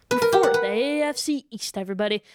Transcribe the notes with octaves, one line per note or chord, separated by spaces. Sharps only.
B4
A#4
G4
F#5
B4